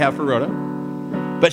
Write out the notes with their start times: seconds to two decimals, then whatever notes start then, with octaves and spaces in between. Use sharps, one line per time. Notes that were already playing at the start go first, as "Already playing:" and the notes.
Already playing: D3 F#3 B3
0.46 D3 F#3 B3
1.11 D3 F#3 B3